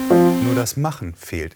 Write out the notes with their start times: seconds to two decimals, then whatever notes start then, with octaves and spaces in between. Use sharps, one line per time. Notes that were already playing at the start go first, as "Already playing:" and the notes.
Already playing: C4
0.10 F3